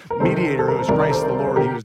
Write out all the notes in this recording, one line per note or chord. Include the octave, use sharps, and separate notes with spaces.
A#4
C2 C3 D#3 A4 C5
A4
A#4
C5
C2 C3 D#3 A#4 D5
A#4 D5
A4 C5
C5
D3 G4 A#4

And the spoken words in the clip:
mediator who is Christ the Lord, who has